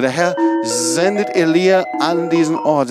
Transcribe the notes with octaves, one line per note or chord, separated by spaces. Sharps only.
C#5
E4
B4
F#5
D#5
D#5
F#5
D#4
B4
C6
A#5